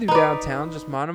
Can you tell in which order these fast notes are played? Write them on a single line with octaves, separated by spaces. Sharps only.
D#4 B4 D5